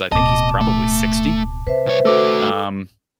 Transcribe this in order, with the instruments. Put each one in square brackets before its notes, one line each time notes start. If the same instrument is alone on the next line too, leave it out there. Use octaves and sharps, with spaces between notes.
[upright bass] D1 B2 [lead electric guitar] D#5 [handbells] A5 D6
[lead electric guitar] A3
[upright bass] C3 [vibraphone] B4 C5 E5
[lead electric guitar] C2 C#5
[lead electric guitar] A3 F#4 [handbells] A4 D6